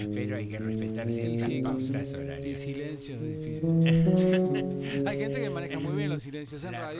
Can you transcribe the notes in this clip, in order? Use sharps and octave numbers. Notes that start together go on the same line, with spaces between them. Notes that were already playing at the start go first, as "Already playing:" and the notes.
Already playing: G#2
A2
A#2
C3
C#3
D#3
E3
F#3
C#3
C#3
D3